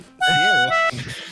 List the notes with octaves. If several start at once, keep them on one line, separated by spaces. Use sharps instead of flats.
F#5
E5